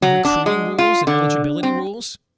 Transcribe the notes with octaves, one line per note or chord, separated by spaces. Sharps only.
F#3
D4
G#3
F4
D3
C4